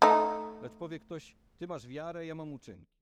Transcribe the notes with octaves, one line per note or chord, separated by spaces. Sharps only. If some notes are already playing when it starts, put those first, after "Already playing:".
A3 D#4